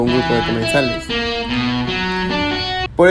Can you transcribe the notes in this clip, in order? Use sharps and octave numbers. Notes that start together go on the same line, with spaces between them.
E3
E4
A#3
B2
F#3
D4
F#4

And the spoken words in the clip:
un grupo de comensales. Por